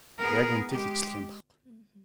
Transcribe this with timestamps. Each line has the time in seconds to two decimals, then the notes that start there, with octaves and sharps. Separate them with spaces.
0.20 B3 G#4 A#4
0.69 G#3 G4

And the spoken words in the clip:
Тэр яг үнэтэй л ижлэх юм байхгүй.